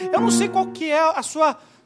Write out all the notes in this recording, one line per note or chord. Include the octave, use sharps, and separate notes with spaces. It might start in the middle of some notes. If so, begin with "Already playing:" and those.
Already playing: F#4
A#2 F#3 A#3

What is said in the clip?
Eu não sei qual que é a sua,